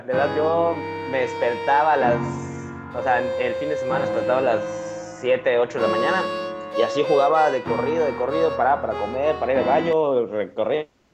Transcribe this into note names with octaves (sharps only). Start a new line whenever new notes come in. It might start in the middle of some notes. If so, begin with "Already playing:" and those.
G2 E3 G#3 C#4 G#4
A#4
F#1 E2 C#3 F3 A#3
C5
A1 G#2 E3
G#2 F3 A3 C#5
C#5
C5
B4
E1 E2 B2 A#4
A#4
C#5
G#4
F#4
G#2 F3 G#3 C4 E4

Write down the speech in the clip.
De verdad, yo me despertaba a las, o sea, el fin de semana despertaba a las 7, 8 de la mañana y así jugaba de corrido, de corrido, para, para comer, para ir al baño, recorrido,